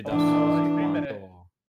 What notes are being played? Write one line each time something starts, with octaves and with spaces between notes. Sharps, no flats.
E3 D4